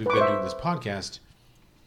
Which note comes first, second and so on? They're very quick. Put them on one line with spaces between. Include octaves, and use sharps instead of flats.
B4 D6 C#6 C5 E5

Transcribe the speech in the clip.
we've been doing this podcast.